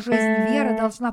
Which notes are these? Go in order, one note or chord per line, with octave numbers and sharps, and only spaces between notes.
A3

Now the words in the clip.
жизнь веры должна